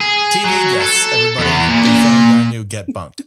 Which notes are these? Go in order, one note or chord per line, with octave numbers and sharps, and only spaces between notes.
G#4
F#3
A4
E2 B3
A#2